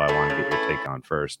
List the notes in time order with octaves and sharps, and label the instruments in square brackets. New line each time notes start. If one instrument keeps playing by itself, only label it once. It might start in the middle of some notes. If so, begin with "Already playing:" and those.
Already playing: [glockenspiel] A6
[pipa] E3 A3 E4
C#3
E3 A3 E4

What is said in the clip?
I want to get your take on first.